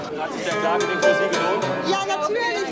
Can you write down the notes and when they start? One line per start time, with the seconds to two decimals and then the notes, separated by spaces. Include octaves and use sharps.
0.51 G#3
0.80 G4 A4
1.02 G4 C5 D5 A5
1.33 A3 E4 A#4 B4
1.62 C3 F#3 A#5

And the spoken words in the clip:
Hat sich der Klageweg für Sie gelohnt? Ja, natürlich.